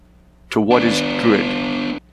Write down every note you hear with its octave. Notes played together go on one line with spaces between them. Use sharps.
B3 D4